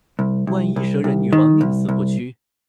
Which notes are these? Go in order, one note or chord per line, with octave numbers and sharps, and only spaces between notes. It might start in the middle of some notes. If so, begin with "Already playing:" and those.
C2
C2
C2
C2
D#3
C2
C2